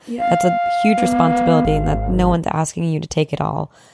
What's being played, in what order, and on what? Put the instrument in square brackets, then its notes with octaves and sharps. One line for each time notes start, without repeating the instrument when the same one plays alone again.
[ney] F5
[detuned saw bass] B3
G#1